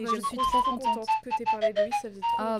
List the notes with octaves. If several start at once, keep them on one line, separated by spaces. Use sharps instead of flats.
D6
C#6
C6
B5
C6
A#5
A5
A5
A5
E5
D#5
G#5
A#5